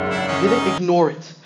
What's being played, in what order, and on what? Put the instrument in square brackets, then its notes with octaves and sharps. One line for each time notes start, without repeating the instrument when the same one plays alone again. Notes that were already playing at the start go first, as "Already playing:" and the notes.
Already playing: [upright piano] G#1 F#2 C#3
[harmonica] D4 E4
C#4 D#4
C#4 D#4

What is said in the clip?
he didn't ignore it.